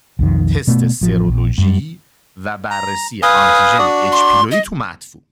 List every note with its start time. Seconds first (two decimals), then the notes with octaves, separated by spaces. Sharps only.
0.19 B1 F2 D#3
0.67 B2 A3 B3
1.01 A1 F3
1.28 A#1
1.58 F#2 G3
2.71 A#5
3.23 B4 F5 G#5 D#6
3.79 D4 F#4 D5
4.12 C6
4.51 D#5